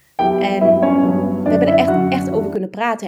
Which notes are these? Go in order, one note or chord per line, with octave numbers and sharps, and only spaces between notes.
F#3 B3 E4 G4 A4 G5
G2 F#3 B3 E4 F#4 E5
C#4 C#5
G2 F#3 B3 F#4
F#2 D3 F#3 D4 D5
E4 E5
F#2 D3 F#3 F#4 F#5
E3 G3 D4